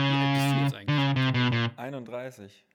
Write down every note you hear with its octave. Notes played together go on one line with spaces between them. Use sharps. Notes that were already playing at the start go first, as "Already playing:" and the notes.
Already playing: C#3
D3
C#3
C3
B2
A#2